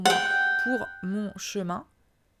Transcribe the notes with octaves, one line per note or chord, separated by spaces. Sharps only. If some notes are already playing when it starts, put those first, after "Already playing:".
F#5 G5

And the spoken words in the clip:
moi pour mon chemin